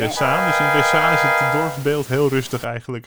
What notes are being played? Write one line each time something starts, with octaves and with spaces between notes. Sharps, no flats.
A#4 B4 D#5 F5 G5 G#5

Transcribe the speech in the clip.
Westzaan. Dus in Westzaan is het dorpsbeeld heel rustig eigenlijk.